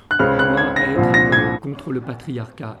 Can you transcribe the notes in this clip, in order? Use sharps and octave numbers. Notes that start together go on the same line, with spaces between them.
F#6
C#2 C#3 G#3 C4 F6
F#6
G#6
A#6
C2 A#2 F3 C4
A#6
G#6